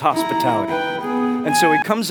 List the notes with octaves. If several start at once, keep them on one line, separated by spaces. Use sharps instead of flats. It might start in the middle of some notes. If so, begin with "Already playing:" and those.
E4 A#5
B4 G5
B3 G#4
G#5